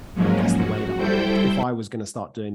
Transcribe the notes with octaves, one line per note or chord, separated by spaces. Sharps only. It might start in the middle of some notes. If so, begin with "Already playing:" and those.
G#2 F3 F#3 G#3 A#3 C#4
F#4
G3 E4 A4 C5 G5 G6